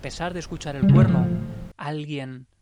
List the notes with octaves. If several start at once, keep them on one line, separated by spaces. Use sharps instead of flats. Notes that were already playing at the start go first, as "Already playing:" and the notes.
G3
C#3
A3
A2
F3